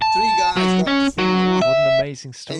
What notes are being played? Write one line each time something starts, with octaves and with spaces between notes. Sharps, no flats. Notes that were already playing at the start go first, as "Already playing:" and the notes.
A5
F#3
C#4
F#3
E5